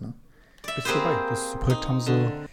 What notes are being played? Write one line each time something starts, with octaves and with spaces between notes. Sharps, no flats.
D5 E5
A#3 C4 G4 G#4 B4 C5
D#4
D3